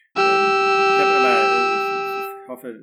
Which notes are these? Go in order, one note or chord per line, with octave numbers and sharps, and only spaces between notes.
G4 E6